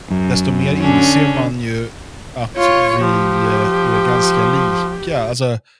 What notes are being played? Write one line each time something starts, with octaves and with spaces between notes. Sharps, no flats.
F#2
D3 C#4 D4
F4 C#5
F3 G4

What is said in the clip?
desto mer inser man ju att vi uh, är ganska lika. Alltså